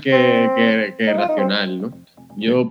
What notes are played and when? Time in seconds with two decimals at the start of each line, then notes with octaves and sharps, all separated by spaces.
0.12 C4
1.07 D#4
1.18 F4
1.29 D#4
1.38 C4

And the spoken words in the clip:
que, que- que racional, ¿no? Yo,